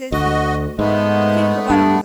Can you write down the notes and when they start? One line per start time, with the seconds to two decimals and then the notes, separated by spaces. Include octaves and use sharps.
0.12 D2 F#4 D#5
0.79 G#2 G#3 A3 B3
1.70 G2 D4